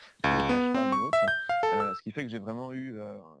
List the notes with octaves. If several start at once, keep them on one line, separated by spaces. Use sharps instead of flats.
C#2
B3
C4
C#6
E5
G6
F5
A4
E6